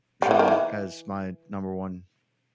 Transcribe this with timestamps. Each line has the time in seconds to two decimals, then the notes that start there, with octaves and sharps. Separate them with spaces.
0.22 G3
0.31 E3
0.39 D#3
0.48 E3